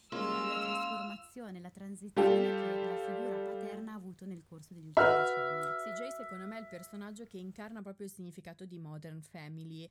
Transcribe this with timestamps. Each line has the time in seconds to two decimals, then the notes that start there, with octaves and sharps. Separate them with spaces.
0.12 G#3 A#3 C#4 F4 E6 F6
2.16 G3 F4 G4 A4
4.97 F#4 B4 E5 F6